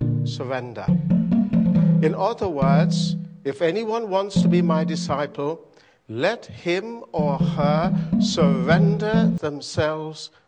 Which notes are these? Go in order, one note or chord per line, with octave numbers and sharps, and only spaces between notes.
A#2 D3
D3 F3
F3 A3
G3 A#3
F3 A3
F3
E3 G3
E3 G3
F3 A3
E3 G3
D3 F3
E3 G3
E3 G3
G3 A#3
F3 A3
E3 G3
F3 A3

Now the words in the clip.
surrender. In other words, if anyone wants to be my disciple, let him or her surrender themselves